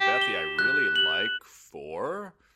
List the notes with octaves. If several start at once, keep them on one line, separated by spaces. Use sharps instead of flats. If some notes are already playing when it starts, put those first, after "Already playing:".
Already playing: G4 E7
G7
F#6
F#7